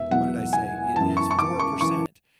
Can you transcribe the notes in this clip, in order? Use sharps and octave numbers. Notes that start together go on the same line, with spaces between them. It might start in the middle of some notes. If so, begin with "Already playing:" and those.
Already playing: E2 B2 E5
E2 B2 F#3 F#5
G#5
F#2 E3 A5
C#6
C#6
D6
C#6
E3 C#6